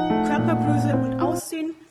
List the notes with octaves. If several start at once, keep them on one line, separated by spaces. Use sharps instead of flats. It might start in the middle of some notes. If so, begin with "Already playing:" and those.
Already playing: F3 D#4 F#5
A3
A#2
A#2
C4
F4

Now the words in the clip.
Körpergröße und Aussehen,